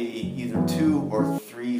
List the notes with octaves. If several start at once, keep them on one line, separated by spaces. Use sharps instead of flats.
F#1
F#2 E3 B3
F#1
E3 C#4